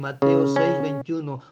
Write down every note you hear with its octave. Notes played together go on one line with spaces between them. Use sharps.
C#3
C#4